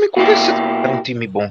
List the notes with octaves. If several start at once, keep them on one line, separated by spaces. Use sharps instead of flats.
B2 A#3 E4 G4